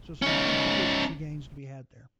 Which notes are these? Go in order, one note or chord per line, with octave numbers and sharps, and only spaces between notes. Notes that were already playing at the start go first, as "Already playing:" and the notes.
C#4 D#4